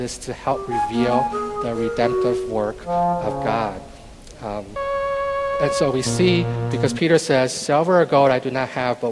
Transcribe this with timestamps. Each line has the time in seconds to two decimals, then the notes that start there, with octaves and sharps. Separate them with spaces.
0.50 G4
0.70 G#5
0.93 A#3
1.10 G#5
1.32 G#4
1.74 A#4
2.00 F#4
2.86 F3
3.23 C#3
4.76 C#5
6.06 A#2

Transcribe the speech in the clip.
is to help reveal the redemptive work of God. Um, and so we see, because Peter says, Silver or gold I do not have, but